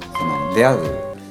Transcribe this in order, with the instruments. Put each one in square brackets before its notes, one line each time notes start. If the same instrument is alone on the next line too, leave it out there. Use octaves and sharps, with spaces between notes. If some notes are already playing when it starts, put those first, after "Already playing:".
[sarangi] C#5 [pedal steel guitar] C6